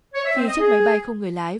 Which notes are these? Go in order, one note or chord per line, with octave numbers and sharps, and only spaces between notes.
C#5
E5
C4
D#5
G#4